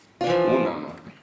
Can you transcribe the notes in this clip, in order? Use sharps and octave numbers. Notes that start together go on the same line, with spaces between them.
E3 F3 D4 F4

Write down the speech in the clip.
U nama?